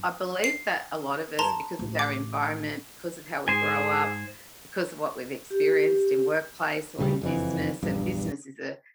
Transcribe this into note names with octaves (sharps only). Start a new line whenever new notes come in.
C7
A5 A#5 C6
A1
D6
G#2 G#4 C5 G#5
G4
D#1 D2 C#3 G3
F#1 F2 E3
A#1 E2 G2